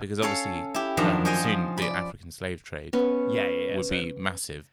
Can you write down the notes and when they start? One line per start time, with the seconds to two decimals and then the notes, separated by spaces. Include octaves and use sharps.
0.22 C#4 A4 C#5 F5
0.74 E4 G4
0.97 F#2 D#3 F3 D4 A#5
1.25 C#4 F4 C5 D#5 G5 G#5
1.44 F3
1.77 D5 B5
2.93 B3 C#4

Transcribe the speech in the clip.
Because obviously um, soon the African slave trade Yeah, yeah, yeah. would so- be massive.